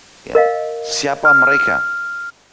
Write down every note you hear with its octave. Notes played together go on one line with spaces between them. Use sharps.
A#4 D#5 F5
F6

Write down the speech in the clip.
ya, siapa mereka,